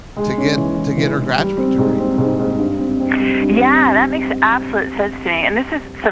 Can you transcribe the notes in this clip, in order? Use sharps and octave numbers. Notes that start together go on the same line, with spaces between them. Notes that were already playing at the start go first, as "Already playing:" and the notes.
G#3
C#4
E3
E3
E3
E3
G3
C4
G#2
C4
G#2
G#2
G2
C4
C4
G3
G2
C4